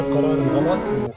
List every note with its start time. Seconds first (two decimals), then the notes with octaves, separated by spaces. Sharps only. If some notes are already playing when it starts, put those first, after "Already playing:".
Already playing: C#3 C#4
0.40 E4
0.47 D#3 D#4
0.60 F#3 F#4
0.68 B4
0.73 A3 A4
0.85 G#3 G#4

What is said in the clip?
القرار الغلط